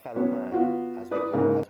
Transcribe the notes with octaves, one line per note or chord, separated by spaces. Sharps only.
F#3 B3 C#4
B3 F4 F#4
B4 D5 D#6
G#2 C#3 A#3